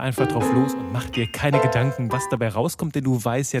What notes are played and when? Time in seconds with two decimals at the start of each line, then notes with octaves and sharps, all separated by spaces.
0.18 D3 D#3 G4
0.40 A#3 C4 G#4 A4 B4 G#5
1.13 C7 D#7 F7 F#7
1.53 A4 B4 C5 E5 F5 A5
2.10 G4 B5 A6